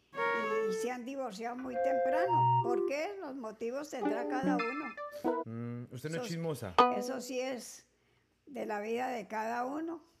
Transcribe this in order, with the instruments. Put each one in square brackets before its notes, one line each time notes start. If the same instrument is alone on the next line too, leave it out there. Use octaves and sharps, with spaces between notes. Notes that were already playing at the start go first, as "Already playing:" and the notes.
[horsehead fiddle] A#4 C#5
A4
[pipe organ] C5 F5
B2 A#5
F4 G4
[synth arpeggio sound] D4 G4 G#4
F#3 D4
D6 E6 A6 C7 D#7
D5
B3 E4 A#4 B4
[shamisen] B3 B4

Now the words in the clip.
y se han divorciado muy temprano. ¿Por qué? Los motivos tendrá cada uno. Mm, usted no es chismosa. Eso sí es de la vida de cada uno.